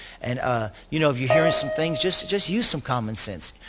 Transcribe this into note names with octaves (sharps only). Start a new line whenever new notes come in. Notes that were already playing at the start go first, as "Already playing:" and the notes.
D#5